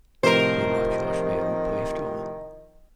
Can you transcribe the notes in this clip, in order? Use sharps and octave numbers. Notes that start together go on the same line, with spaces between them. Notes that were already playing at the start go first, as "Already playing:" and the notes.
A2 C3 D#3 F3 A#4 C5